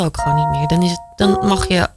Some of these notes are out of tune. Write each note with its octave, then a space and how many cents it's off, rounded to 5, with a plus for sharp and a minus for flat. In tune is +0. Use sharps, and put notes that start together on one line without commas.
F5 -10 A#5 +0
F#4 +40 B4 +10